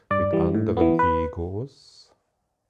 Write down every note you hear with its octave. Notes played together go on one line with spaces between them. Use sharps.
G2 D5
E3 G3
A2
E3 B3
B4